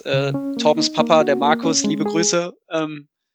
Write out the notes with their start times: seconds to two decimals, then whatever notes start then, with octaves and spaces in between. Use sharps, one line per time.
0.13 C#3
0.34 C#4
0.57 A#3
0.78 D#4
0.99 A#3
1.20 F#4
1.42 A#3
1.63 C#4
1.84 G#3
2.06 G#4